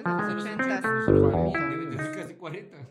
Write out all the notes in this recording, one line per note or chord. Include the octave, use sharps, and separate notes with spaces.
F3
G#3
C4
A3
G1
E2
E4
D#4